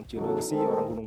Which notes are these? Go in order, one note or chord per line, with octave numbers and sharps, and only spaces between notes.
E2 C#3 F#3 D#4 F#4 A4
D#3 G#3 A3 C4 A4